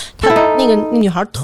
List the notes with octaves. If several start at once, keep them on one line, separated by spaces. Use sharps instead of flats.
A4
E4
D#4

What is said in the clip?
他那个那女孩儿